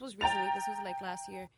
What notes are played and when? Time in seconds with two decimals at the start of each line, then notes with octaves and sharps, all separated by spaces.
0.21 G5 A#5 A6 F7